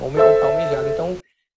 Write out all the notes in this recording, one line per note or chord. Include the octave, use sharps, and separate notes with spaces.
A4 C5 E5 E6